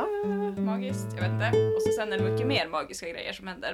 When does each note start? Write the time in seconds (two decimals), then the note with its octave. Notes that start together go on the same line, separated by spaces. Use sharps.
0.23 G3
0.57 G3
0.89 A2
1.21 A2
1.53 A4
1.86 A4
2.19 A2